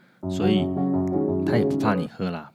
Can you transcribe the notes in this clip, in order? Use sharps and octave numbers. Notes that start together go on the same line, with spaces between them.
F#2
C#3 F#3 C#4 F#4
F#2
C#3 F#3 C#4 F#4
F#2
D#3 G#3 C#4 F#4
F#2
D#3 G#3 C#4 F#4
C#3
G#3 C#4 G#4 B4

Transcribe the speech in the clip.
所以他也不怕你喝啦。